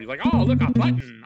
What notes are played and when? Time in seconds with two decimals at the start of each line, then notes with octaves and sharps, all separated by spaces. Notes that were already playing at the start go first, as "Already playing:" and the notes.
0.25 B3
0.33 F#2 C#3 A#3
0.47 B3
0.61 A#3
0.68 B3
0.75 B2 A#3
0.84 B3